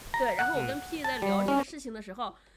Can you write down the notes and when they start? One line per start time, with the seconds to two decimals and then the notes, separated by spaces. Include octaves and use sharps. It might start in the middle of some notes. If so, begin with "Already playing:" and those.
0.14 A#5
0.39 F#5
1.04 A5
1.22 G3
1.48 C#4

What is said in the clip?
对，然后我跟霹雳在聊这个事情的时候，